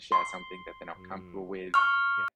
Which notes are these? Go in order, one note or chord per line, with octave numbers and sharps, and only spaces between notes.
C6
C#6 F6